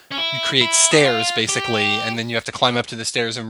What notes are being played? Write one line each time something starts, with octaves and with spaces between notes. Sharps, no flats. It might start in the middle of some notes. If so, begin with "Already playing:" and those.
C#4
E4
E4
G#4
G4
F4
G4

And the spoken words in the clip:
you create stairs basically, and then you have to climb up to the stairs and